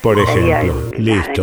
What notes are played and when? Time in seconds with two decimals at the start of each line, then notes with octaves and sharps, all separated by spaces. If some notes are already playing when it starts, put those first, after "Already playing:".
0.15 A#2 C6 C#6